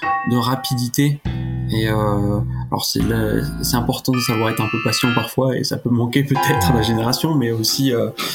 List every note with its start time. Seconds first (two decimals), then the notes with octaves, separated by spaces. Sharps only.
0.02 G5 C#6 A#6 E7
1.25 B1 E3
2.99 A1 E2
4.13 D6 D#6 A6 D7 D#7 G7
4.25 E6 B6 C7
4.41 D#6
4.59 C#6 E7 F7
4.87 A6 B6 E7
5.02 F6 G#6 C7 F7 G7
6.35 C4 F4 F5 G5 G#5 B5